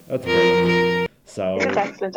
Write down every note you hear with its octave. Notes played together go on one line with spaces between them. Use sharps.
F2 F3 A#4
A#4